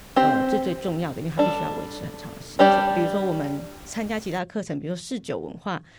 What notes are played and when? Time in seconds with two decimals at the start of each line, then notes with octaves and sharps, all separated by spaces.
0.16 C4 G4 C5
1.37 G3 D4 A4
2.59 G3 D4 G4 D5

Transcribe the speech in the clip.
呃，最最重要的，因为它必须要维持很长的时间。比如说，我们参加其他课程，比如说试酒文化，